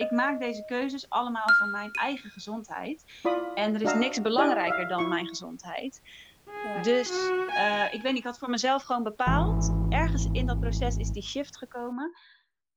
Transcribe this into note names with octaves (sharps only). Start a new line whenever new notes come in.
D#5
F6
D#7
E4 F4 D5 B5 D#6
D4 F#4 D#5 F5 A#5 E6
E4 G4 D5 D#5 G#5
E5 F5
E4 C#6
G#4
F#4
G#5
G#1 E3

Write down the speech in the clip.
Ik maak deze keuzes allemaal voor mijn eigen gezondheid. En er is niks belangrijker dan mijn gezondheid. Ja. Dus uh, ik weet niet, ik had voor mezelf gewoon bepaald. Ergens in dat proces is die shift gekomen.